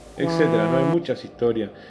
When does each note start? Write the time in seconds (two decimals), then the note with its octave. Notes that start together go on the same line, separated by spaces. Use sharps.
0.21 E3